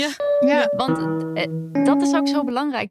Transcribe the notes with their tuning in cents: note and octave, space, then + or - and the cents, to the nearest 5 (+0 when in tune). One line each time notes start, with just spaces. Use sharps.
D5 -25
E3 -40
C#4 +15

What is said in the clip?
Ja. ja. Want eh, dat is ook zo belangrijk.